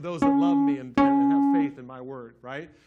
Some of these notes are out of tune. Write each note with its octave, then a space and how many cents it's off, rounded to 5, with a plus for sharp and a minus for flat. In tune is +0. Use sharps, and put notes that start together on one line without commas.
C#4 +20
C#4 +15